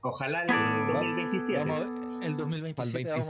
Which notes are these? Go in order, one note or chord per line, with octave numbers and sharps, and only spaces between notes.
B3 G#4 A4 D5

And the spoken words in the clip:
Ojalá el Pero va- 2027. Vamos a ver, el 2027 Pa'l 20.